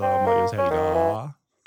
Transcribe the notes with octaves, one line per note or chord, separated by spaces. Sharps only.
C4
A#3
C#4
D#3
E3